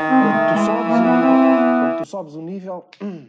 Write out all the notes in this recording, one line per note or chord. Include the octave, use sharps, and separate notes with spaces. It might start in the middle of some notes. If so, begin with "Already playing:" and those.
Already playing: D#3
C4
G#3
A3
E3 G#3
A3
A#3
B3
C4
B3